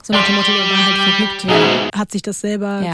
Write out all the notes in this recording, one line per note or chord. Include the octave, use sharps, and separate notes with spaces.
G3 D5 C6
G#2 B2 D#4 G#4 E5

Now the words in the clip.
So nach dem Motto, der war halt verrückt, ja. hat sich das selber ja.